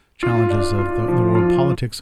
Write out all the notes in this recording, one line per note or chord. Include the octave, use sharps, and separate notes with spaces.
F4
D4
F4
F3
F4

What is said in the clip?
challenges of the, the world politics